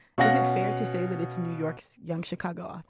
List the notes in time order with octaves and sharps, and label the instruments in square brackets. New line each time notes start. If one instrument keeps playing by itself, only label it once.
[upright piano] B2 C#4 F5 F#5 A#6